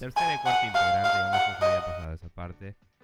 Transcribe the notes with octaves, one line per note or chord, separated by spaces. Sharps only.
G#5
F#5
F5
F5
F#5
D#5